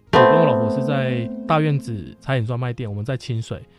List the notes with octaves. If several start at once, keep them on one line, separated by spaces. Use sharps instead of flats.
A3 B3 C4